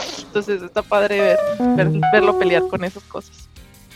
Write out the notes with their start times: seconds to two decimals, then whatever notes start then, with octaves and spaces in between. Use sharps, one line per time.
1.19 D#5
1.38 D5
1.60 B3
1.75 D#3
2.03 F#5
2.17 F#4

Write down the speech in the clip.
Entonces está padre ver, ver- verlo pelear con esas cosas.